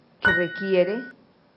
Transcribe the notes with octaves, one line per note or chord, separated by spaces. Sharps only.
F#6 A#6